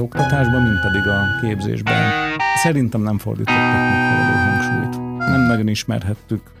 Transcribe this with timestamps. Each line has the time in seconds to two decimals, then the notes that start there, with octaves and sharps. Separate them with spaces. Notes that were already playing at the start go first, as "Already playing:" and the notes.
0.15 E2 C3 G#5 F#6
1.87 D#3 F#5
2.40 G4 A#5
3.48 B2 D#4 G5
5.21 F5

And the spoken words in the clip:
oktatásban, mind pedig a képzésben szerintem nem fordítottak megfelelő hangsúlyt nem mm. nagyon ismerhettük,